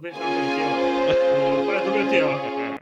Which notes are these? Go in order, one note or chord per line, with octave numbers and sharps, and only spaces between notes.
A#3 C#4 F4 G#4 G#5
C5
C#4 F4 G#4
C5
C5
C#5